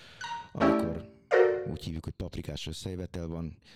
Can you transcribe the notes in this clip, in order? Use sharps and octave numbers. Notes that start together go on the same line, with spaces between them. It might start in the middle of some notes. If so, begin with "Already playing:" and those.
A#5 F#6
A3 C#4 E4 G4 D5
F#4 A4 A#4 C5 D5 F5